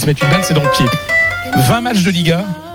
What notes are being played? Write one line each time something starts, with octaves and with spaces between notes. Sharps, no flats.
C#4 F#4 A4 C#5
D5
C#5
C5
D5
E5
F5
F#5